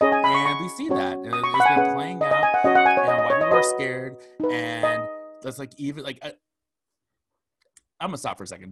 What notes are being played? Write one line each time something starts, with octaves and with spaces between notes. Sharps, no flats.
C#4 G#4 C#5 D#5
G#5
B5
C#6
C#6
C#4 F#4 C#5
D#6
C#6
B5
F#5
G#5
C#4 G#4 B4 F#5
D#5
D#5
G#5
F#5
C#4 F#4 C#5 D#5
F#5
G#5
C#5
D#5
D#5
C#5
D#5
F#4 B4 D#5
D#4 B4
D#5